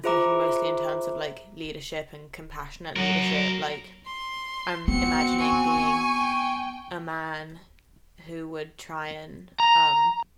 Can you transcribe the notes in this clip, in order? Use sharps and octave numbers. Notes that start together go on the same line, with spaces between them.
F4 G#4 C5 E5 A#5 D6
F#3 A#4 F#5
C6
B3 C4 F#4 C#7
G#5 C#6
G5
A#5